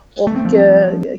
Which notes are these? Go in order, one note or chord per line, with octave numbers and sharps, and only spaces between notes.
A3
C4
F3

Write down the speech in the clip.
Och eh,